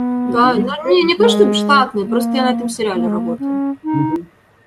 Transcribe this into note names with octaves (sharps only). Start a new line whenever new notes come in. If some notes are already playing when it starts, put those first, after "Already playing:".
Already playing: B3
G#3
A#3
A#3
G#3
A#3
C#4
D#4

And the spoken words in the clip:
Да, ну, не, не то чтобы штатный, просто я на этом сериале работаю. Мгм.